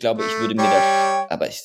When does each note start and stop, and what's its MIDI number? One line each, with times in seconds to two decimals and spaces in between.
0.18 0.47 57
0.59 1.21 55
0.59 1.21 73
0.59 1.21 79